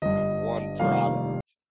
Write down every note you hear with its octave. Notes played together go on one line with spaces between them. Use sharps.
G1 G2 G3 D#5
F1 F2 D#3 G3 A#3 F5